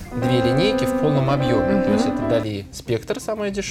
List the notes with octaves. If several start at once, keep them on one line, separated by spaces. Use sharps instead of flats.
B3
C4
B3
B3
E4
D4
C4
D4
B3
C4
D4
E4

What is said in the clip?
две линейки в полном объеме. Угу. То есть это Дали Спектр, самая